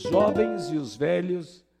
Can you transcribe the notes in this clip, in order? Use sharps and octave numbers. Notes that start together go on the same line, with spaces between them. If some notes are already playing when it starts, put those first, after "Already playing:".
B4
E4
F#4
D4
F4